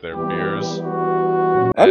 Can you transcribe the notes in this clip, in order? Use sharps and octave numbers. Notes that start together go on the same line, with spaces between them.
E3 G3 B3 G4
F#4
A#2 F#3 C#4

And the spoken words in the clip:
their beers. I'm